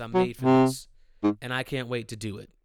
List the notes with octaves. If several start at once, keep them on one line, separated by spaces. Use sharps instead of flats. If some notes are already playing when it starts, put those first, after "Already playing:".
F#3
C3
G#2